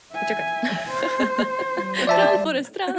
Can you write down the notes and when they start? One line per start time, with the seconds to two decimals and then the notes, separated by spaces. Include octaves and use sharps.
0.13 E5 G#5
0.87 C5
2.07 D5 E5 A5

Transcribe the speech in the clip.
Uciekać. Run Forest, run.